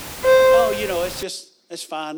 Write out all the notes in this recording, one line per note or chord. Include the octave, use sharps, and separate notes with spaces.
C5